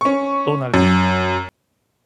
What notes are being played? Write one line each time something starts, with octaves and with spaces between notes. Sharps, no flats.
C#4 C#6
F#2